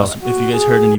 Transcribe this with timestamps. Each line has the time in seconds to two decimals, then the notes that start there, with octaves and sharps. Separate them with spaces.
0.23 F#4
0.53 G#4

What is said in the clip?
awesome. If you guys heard any